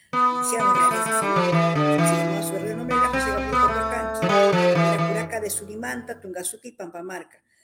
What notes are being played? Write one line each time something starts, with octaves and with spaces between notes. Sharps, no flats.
B3
B3
B3
A3
A3
G3
F3
E3
D3
E3
B3
C4
C4
B3
A3
F3
G3
F3
E3
E3